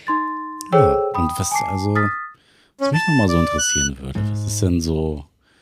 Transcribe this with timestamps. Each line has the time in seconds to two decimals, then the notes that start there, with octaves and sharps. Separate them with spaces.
0.07 D#4 C6 A6
0.72 G#4 A4 C5 C#5 G5 E6
1.14 G5 B5 D#6
1.51 G#5 A5 D6 C7
1.96 D#6 F6 A6 B6
2.81 C#4
2.94 A5
3.29 D5
3.58 F#6
4.15 G#2